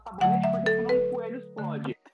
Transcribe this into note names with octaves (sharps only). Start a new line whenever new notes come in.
D3 F#3 A3 F#5
E5
A4
B4
D3 A3